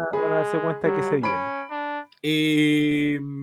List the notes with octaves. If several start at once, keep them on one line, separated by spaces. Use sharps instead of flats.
G#3 G#4 B5
F#3 G3
C#4 B5 D7
D4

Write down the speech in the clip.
van, a, darse cuenta que se viene. Eh,